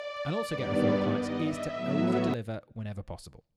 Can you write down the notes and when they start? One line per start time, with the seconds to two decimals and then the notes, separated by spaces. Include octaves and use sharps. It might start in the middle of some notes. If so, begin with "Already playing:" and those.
Already playing: D5
0.47 G2 D#3 G3 B3
1.10 D#5
1.41 E5
1.72 A2 F#3 B3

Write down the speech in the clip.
and also get referral clients is to over deliver whenever possible.